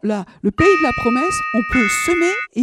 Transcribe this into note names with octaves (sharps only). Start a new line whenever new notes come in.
D#6 A#6 D7 E7
F#6 A6 C7 C#7 E7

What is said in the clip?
le pays de la promesse, on peut semer et